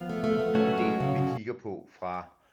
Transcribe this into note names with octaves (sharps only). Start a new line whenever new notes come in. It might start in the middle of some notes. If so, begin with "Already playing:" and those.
Already playing: F3 B3 F4
A3
A3
B3
F#3 A3 C#4 F#4 C#5
G#3
C#3
B2